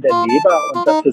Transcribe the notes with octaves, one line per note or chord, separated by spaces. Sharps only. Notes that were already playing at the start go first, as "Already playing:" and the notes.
F4
A5
D6
F4
D#4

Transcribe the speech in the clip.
der Leber und dafür